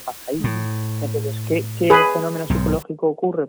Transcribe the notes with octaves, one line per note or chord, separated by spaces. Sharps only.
A2
G#4 B4
B1 G#2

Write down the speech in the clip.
pasa ahí. Entonces, ¿qué, ¿qué fenómeno psicológico ocurre?